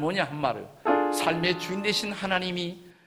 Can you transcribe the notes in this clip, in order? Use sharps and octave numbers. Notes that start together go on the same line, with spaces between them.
D4 F4 G#4 A4